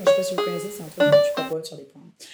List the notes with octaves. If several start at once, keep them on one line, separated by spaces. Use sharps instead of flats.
C#5
G#4
D4
D5
C4